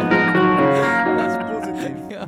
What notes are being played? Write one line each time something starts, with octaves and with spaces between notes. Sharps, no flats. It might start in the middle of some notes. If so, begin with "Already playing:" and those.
Already playing: F3 G#3 A#3 B3 D#4
F3 G#3 A#4
D#3 F#3 F#4
C#3 C#4 F4
A#3
A#3 D#4 F#4